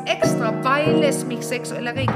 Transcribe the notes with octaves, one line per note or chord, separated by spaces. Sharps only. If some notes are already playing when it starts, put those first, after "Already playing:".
Already playing: D#3 F#3 A#3 G5
D#3 F#3 A#3 E5
D#3 F#3 A#3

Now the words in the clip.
extra, weil es mich sexuell erregt.